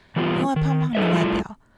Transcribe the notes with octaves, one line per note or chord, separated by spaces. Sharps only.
E3 G3 B3 F4
D#3
D#4 G#4 A4 B4 D#5 E5
G3 A3 E4 F4